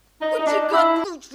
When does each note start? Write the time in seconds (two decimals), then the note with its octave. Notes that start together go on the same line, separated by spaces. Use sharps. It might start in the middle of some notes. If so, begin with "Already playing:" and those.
0.20 D#4
0.39 D#4
0.45 D4
0.71 E4